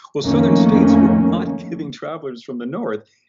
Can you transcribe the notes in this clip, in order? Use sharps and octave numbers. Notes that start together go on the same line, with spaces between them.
F2 D#3 F3 A3 A#3 C#4